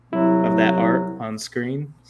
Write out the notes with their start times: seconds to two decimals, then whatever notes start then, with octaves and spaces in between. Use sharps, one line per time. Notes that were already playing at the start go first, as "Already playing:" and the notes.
0.13 C2 F#3 E4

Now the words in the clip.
of that art on screen.